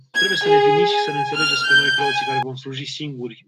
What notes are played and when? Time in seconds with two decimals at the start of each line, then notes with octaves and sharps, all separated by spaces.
0.16 G#6
0.46 G#4
0.91 G#5
1.36 F6
1.67 G6
2.01 G#5